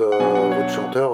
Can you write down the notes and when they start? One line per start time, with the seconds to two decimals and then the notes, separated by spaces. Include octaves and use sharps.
0.12 F#5
0.19 B2 F#3 B3 D4 G#5
0.35 F#5
0.52 C#5